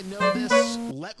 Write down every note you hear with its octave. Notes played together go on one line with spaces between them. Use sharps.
F#3 C5 D5
B3
A#3 B4 C#5